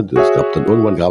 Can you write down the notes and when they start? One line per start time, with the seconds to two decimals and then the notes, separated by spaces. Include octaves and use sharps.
0.16 F#4 G#4 C#5 E5